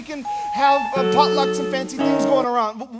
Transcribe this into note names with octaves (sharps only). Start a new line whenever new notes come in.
G#5
A5
F#3 A4
D#4
D#3 C#4 D#4 C#5 E5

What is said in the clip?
can have uh, potlucks and fancy things going around.